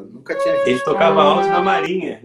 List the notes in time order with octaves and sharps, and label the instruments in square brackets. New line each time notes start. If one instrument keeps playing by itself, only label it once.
[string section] C#5
G3
G4